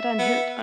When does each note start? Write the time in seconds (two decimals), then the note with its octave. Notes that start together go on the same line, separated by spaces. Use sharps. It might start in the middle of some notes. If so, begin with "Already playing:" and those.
Already playing: E5
0.19 B3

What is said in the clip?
der en held og